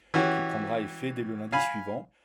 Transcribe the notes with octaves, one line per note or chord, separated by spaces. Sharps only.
E3 C#4 F#4 G4
F5 G#5 B5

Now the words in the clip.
qui prendra effet dès le lundi suivant.